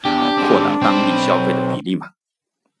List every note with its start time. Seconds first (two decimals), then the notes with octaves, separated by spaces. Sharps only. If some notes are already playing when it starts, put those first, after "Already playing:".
0.05 E2 D4 G4
0.38 G#3 C4
0.82 B1 C4 B5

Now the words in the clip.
哎扩大当地消费的比例嘛。